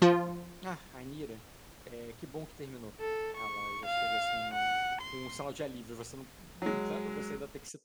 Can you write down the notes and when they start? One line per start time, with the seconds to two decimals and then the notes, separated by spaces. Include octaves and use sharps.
0.02 F3 F4
3.01 A4
3.37 C#6
3.85 F5
4.53 F#5
5.01 C6
6.62 F#3 G#3